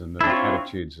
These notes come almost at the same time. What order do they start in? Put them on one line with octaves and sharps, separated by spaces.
E4 D4 C4 F4 C#5